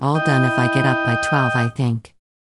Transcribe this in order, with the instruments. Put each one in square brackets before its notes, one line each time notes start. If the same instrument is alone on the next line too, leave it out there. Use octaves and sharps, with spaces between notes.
[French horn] E4 [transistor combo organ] D#5 G5